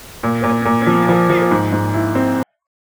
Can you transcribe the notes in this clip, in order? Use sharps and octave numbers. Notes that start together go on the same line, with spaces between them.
A#2
A#2
A#2
F3
F3
F3
G#2
G#2
E4
C4